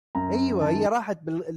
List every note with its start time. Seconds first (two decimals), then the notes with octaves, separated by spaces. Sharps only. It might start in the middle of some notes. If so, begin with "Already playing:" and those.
0.15 F#2 A#5
0.61 D#3 A5